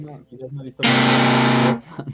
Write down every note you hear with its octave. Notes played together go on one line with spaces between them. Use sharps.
C3 A#3